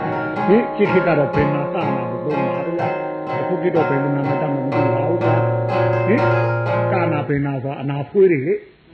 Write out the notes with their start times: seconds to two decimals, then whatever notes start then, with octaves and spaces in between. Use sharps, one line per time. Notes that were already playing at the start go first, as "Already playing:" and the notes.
Already playing: D#3 C#4 F#4
0.12 A#4
0.36 D#3 G#3 C#4
0.85 F3 G#3 C#4 A#4
1.33 F3 G#3 C#4
1.81 F3 G#3 C#4
2.30 F3 G#3 C#4 C5
2.54 C5
2.79 D#3 F#3 C4 C5
3.27 D#3 F#3 C4
3.75 D#3 F#3 C4 A#4
4.24 D#3 F#3 C4
4.72 A#2 F#3 C4
5.21 A#2 F#3 C4
5.69 A#2 F#3 C4 G#4
5.93 C5
6.18 A#2 F#3 C4 A#4
6.31 G#4
6.44 A#4
6.66 A#2 F3 G#3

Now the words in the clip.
ဟင်จิตခိကတော့ဘင်နာကနာလို့သုံးပါဗျာအခုကိတော့ဘယ်လိုနာမည်တတ်မှမသိပါဘူးဗျာဟင်ကာနာဘင်နာဆိုတာအနာဖွေးတွေလေ